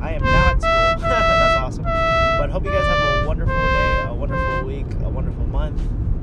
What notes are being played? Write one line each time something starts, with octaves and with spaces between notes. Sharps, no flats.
C5
E5
E5
E5
D5
C5
C5